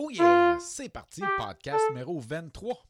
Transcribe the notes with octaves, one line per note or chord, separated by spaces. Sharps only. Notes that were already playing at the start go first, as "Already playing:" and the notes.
F4
G4
A4